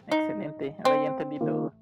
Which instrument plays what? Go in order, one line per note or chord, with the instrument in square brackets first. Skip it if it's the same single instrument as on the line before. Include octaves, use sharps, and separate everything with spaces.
[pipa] D#4
C4
[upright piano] D#3 A#3 F4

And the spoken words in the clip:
Excelente, ahora ya entendí todo.